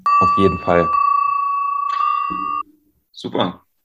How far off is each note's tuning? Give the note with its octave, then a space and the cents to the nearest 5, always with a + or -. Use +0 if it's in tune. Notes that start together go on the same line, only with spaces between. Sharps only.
D6 -30
C#6 +30
D6 +35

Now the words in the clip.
Auf jeden Fall. Super.